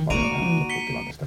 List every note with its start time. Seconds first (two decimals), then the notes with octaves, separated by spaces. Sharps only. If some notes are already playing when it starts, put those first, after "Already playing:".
0.10 A#3 D#4 F#4 D5 A#5 D7 D#7 F7
0.70 B6 C#7 G7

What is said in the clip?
paljon tähän mm. lopputilanteeseen.